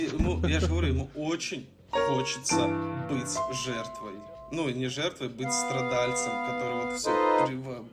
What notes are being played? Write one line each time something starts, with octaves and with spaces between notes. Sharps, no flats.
E2 B3
A#4 C#5 A#5
G2 E3 A5 D7
E5 C6
B3 F5
D#4 F4 A4 B4 C5 D#5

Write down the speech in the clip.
ему, я же говорю, ему очень хочется быть жертвой. Ну, не жертвой, быть страдальцем, который вот все прив